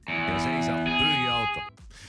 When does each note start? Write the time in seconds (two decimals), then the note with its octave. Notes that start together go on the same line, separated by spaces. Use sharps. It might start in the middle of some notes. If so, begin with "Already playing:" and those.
0.08 E2
0.87 G#4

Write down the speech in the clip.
ja seisab prügiauto